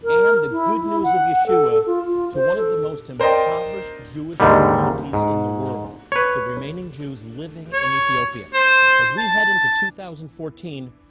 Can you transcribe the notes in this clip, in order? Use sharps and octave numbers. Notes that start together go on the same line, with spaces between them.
A#4
E4
E4
F#5
A4
A4
F4
F4
C5
A4
A#4 C5 D5 D#5 G5
D#2 G#2 D3 D#3 G3
G#2
B4 C#5
C#5
C5
A5